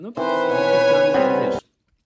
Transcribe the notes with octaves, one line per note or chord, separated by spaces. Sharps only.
D#3 E3 C4 B4 C5
B2 C#5 G#5
G3 B3 C4